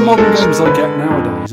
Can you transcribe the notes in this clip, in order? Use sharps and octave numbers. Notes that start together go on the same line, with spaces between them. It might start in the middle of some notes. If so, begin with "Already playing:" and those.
Already playing: B2 A#4
G#3 A4
A#4
D3 B4
F2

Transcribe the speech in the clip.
modern games I get nowadays